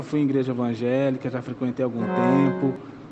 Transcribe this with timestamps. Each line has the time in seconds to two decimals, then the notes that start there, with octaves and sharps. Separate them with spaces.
1.98 F#3 G#3 C5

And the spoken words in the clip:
fui em igreja evangélica, já frequentei algum tempo,